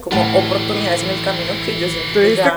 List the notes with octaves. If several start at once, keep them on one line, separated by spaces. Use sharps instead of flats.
A2 E3 F4 F#5 A5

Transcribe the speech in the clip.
como oportunidades en el camino que yo sentí que ya...